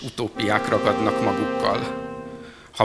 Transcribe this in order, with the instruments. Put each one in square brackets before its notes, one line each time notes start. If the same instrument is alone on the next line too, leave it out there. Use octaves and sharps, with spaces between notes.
[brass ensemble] E2 C3 C5 [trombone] A#3 [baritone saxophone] C4 [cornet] G4